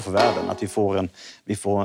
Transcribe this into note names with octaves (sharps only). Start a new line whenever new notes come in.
G#3 F4 F#4